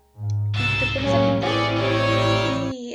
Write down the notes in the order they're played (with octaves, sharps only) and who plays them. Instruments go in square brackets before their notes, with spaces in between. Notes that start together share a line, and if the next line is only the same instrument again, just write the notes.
[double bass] G#2
[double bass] C2 B2 [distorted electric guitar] G#2 [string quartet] E6 A6
[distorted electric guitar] F#2 [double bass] A2 A#3 [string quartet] G3 C#4
[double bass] A1 E4 [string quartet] C4 [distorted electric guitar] C#4 [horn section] G#4 B4 D5
[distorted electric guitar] D#3 [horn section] G3 C#5